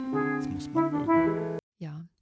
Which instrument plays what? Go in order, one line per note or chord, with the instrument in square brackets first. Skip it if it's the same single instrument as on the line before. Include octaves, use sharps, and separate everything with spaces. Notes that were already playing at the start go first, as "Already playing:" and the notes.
Already playing: [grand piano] C4
[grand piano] D3 [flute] G#4
[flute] E4
D4
E4
[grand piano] E3
G#3
A3